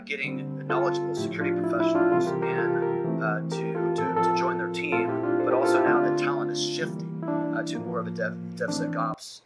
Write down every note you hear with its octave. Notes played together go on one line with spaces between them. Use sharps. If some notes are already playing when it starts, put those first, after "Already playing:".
Already playing: G3 A#3
D3 G3 C4
F4 A4
A2 F3 A3 E4 G4
D4 F4
E4
E4
D4 F4
C3 E3 G3 C4 F4 A4
G4 A#4
G4 A#4
F4 A4
G4 A#4
E3 A3 C4
G4 A#4
F4 A4
A2 F3 C4 A4
A#4
F4 A4
A#2 A3 C4 F4 A4
E4 G4
D4 F4
A4 C5
G4 A#4
F4 A4
E4 G4
D3 A3 C4 D4 F4
E3 G3 A#3
E4
D4
A2 F3 A#3
E3 A3 C4 D4